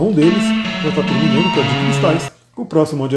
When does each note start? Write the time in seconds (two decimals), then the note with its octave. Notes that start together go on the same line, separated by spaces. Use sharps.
0.22 A3
0.65 F#3
1.07 A3
1.37 A#5
1.54 C#3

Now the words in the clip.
Um deles já está terminando, que é o de cristais, o próximo é o de